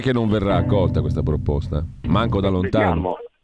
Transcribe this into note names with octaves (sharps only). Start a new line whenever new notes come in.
F#1 C2 B2 D4
E1 A#1